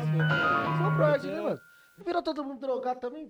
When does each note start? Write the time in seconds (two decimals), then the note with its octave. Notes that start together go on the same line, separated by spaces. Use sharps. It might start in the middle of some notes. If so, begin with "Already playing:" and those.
Already playing: D#3
0.20 F#6
0.29 F#3 C#4 F4 F6
0.43 D#6
0.55 C#6
0.66 D#3 B5
0.84 C#6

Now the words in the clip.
Acabou pro Sim. Ed. Acabou pro Ed, né, mano? Virou todo mundo drogado também?